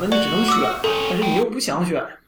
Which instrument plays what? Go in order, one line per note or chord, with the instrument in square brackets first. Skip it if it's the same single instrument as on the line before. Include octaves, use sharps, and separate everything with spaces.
[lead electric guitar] F#4 [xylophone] D5
[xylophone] D6 E6
[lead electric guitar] F2 C#4 [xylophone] A4
[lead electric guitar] B3 G5